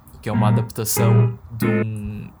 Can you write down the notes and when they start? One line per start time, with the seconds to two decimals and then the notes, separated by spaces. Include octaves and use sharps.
0.34 A#2 G3 A#3
0.97 A#2 G3 G#4
1.62 G#3 C4 F4 A4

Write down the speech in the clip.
que é uma adaptação de um,